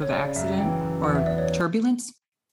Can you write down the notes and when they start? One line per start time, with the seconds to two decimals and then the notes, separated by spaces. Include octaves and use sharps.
0.02 C#5
0.13 C#3 D5
0.36 F#2 E5
0.59 E3 G5
0.81 F#2
1.04 E2 F#5
1.15 E5
1.26 B3 D5
1.38 C#5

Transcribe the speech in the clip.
of accident or turbulence?